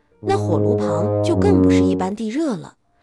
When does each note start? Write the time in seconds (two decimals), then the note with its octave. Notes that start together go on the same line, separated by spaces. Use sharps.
0.24 G#2
0.79 G#2
1.34 F#2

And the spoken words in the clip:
那火炉旁就更不是一般地热了。